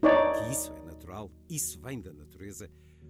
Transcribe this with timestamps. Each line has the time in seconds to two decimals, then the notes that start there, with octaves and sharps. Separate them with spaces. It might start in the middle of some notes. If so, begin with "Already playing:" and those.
0.03 D#4 C#5 D5